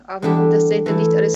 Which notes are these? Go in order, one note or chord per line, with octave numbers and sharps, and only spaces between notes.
E2 D3 G3 D4 G4
E3 A3 E4